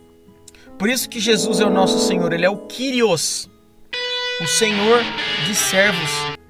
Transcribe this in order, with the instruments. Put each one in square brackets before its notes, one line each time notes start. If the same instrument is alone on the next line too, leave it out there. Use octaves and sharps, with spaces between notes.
[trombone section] G#3 A3 B3 D4 E4
[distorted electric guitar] B4
B4
A2 D#3
D4 G#4
G4 E5
D3